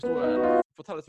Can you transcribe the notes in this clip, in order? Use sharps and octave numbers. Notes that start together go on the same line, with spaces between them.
B3
D#4
F#4
F4